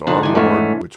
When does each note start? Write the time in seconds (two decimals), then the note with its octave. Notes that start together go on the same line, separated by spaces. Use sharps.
0.07 F2 D3 D4 D#4 B4
0.23 E3 G#5
0.35 G#2 A3 C#4